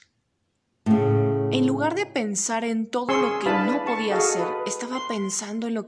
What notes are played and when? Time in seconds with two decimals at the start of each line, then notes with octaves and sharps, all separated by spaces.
0.86 A2 C#3
3.09 C#4 G#4 G#5 C6 C#6 E6
3.46 D4 E4 B4 F5 A5 B5
3.86 A5 C#6
4.10 F#4 G#4 A4 D#5 F5
4.39 B4
4.95 C6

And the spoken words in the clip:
En lugar de pensar en todo lo que no podía hacer, estaba pensando en lo